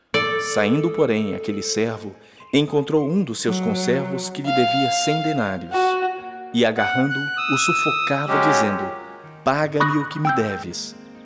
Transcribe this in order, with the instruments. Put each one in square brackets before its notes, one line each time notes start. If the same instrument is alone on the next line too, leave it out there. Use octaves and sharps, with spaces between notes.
[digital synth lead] A4 [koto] D5
[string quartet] F#3
F5
F#4
[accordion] F#5
F#6
D#6 E6
F#3 G#3 C#4 G4
[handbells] B5 C#6 D#6 F#6 A#6
G5 E6 G6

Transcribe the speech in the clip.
Saindo, porém, aquele servo, encontrou um dos seus conservos que lhe devia cem denários, e agarrando-o, o sufocava, dizendo: Paga-me o que me deves.